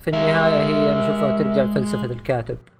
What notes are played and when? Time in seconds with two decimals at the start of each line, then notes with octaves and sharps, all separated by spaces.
0.13 G3 G#3 A#4 E5 F5